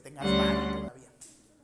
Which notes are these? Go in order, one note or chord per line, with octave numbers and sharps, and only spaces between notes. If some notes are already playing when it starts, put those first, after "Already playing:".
D2 G3 C#4 F#5 C6